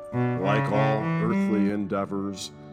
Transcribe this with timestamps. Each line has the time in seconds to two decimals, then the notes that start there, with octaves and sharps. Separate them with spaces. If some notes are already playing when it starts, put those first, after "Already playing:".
0.14 B2
0.43 C#3
0.72 C#3
1.01 E3
1.29 G3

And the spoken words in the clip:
like all earthly endeavors,